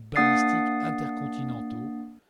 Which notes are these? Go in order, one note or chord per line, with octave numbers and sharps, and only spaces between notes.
A#3 D4 F#5 D#6 A6 C7